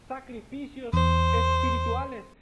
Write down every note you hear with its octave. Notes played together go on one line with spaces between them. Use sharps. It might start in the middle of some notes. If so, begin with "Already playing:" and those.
E2 C5